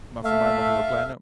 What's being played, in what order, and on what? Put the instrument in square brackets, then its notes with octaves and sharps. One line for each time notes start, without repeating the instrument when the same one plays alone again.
[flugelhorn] A3 [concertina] E5 F5